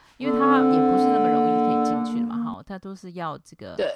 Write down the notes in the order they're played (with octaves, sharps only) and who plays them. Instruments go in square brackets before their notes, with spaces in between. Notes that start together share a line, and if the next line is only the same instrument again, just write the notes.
[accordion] D3 [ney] C4
[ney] A#3
C4
A#3